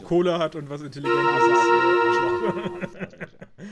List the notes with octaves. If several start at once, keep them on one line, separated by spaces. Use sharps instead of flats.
F4 A#4 A#5 E6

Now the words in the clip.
Kohle hat und was intelligent Alles ist, ist äh, alles Arschloch. Alles Arschlöcher.